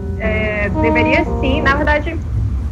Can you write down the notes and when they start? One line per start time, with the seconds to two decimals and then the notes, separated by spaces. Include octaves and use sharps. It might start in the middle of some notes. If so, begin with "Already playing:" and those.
Already playing: F#3 G3
0.23 F#3 G#3
0.75 D#4
1.26 F3 G3 A#3
1.43 F3 G3
1.60 E3 F#3